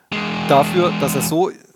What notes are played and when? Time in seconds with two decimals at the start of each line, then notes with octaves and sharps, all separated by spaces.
0.12 E2 G#3